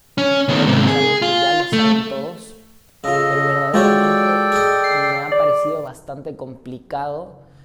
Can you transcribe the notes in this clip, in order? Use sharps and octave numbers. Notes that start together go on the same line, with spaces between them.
C#4
D#3 B3
G#2 C3
G#4
F4
A3
C#3 F4 A4 D#5
G#3 F4 F#4 A4 C#5 D5 G5
G#4 D#5
C7
D5